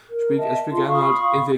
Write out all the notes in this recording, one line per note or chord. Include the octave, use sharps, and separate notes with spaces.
A#4
D#5 E5 A5
F4 C6
F5 B5 C#6 D#6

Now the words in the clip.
spiele spiel gerne halt entweder